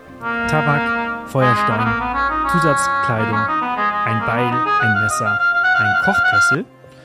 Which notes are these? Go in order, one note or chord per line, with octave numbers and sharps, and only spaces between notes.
A#3
G#3
G#3
A#3
B3
A#3
B3
C#4
D#4
C#4
A#3
C#4
D#4
B3
G#3
G#3
G#3
A#3
B3
D#4
G#4
F#5
F5
D#5
F5
F5
F5
F#5
F5
F#5
F5
F#5
F5
F#5
F5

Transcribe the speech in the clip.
Tabak, Feuerstein, Zusatzkleidung, ein Beil, ein Messer, ein Kochkessel